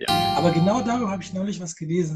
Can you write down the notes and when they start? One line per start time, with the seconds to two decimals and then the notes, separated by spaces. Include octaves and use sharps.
0.08 A1 G#2 D#3 F#3 F4 G4